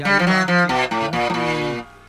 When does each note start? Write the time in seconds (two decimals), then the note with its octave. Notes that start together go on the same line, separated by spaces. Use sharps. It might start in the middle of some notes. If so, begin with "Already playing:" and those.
0.05 G3
0.19 F3
0.27 F#3
0.48 F3
0.69 B2
0.91 A2
1.13 A#2
1.30 A2
1.34 A#2